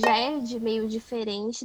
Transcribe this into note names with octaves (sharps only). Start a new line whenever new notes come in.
D#5 A5